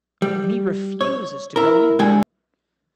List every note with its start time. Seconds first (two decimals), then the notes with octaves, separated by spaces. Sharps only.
0.22 G3
1.01 C#5
1.56 E4 A#4
1.99 G#2 D3 G3 G#3 G5 G#5